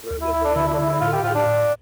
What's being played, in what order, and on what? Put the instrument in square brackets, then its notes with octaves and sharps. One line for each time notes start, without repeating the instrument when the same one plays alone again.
[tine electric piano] D2
[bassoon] E4
[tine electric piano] D2 [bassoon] E4
[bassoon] D4
[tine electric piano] D3 [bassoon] E4
[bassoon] E4
D4
[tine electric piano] D3 [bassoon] E4
[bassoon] E4
[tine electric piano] A2 [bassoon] F4
[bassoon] G4
[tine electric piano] A2 [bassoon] F4
[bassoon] D4
[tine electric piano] A2